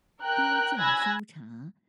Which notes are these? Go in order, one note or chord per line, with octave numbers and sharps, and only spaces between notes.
A#4 G5 F#6
G#5 B5 E6 F#6 G#6 A#6